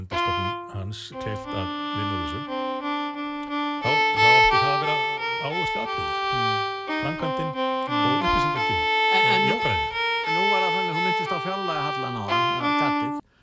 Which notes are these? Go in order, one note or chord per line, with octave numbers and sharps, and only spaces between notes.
F4
C4
D4
C4
D4
D4
D4
A4
A4
G4
A4
A#4
A4
G4
D#4
C4
C4
D4
F4
A4
A4
A#4
A4
A4
G4
F4
D4